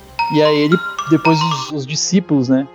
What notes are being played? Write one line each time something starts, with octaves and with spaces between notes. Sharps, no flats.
A#5
C6
F6
D6
A#5
C6
D6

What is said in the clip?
E aí ele, depois os, os discípulos, né?